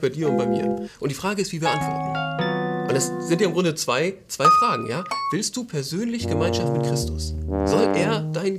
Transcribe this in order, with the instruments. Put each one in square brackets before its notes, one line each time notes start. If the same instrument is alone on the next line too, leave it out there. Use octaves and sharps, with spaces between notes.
[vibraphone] G#3 F4 G4 B4 F5
[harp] C#5 G#5
[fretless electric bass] D#3 C4 [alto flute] F#5
[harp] F5
[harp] F#3 [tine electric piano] B3 A6 [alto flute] F4
[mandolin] D#6
C#6
[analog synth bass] F#2 [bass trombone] A#2
[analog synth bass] C#3
D#2
[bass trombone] G2
[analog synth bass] D#3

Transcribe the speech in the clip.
bei dir und bei mir. Und die Frage ist, wie wir antworten. Und das sind ja im Grunde zwei, zwei Fragen, ja? Willst du persönlich Gemeinschaft mit Christus? Soll er dein